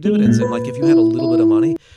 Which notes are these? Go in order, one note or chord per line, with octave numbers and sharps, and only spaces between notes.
G#3
A#2
B4
E4
E4